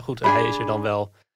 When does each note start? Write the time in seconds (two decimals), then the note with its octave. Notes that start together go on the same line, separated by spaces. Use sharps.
0.24 D4 G#4 B5